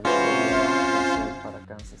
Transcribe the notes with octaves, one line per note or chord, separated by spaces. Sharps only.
E3 G#3 C#4 F4 F#4 C5
C3